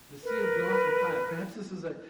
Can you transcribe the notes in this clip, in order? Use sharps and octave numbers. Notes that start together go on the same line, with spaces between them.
A#4 B4